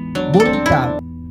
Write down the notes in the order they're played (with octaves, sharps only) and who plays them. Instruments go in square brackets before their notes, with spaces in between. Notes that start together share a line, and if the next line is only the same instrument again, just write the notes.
[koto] F#3 [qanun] D4
[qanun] D4
[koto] A4
[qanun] C4
D4
[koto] E4
[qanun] D4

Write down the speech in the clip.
voluntad,